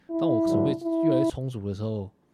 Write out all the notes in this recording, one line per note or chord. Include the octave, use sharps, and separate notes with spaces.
E4
G2 D3 F#3
E4